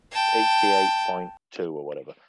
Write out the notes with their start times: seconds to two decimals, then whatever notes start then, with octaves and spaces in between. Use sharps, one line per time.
0.12 G5 A5